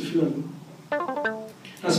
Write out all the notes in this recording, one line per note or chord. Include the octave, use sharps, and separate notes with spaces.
D4
F4
C4
D4
A3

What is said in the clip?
führen. Dass